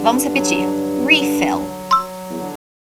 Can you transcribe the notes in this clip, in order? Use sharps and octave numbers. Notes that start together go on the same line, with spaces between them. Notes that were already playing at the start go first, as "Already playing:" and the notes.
Already playing: G2 D3
F#3
F#3
D3
F#3
F#3
E2
D3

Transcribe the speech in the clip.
Vamos repetir. Refill.